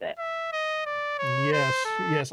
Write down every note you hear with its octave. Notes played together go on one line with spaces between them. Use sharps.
E5
D#5
D5
C#5
C5
A4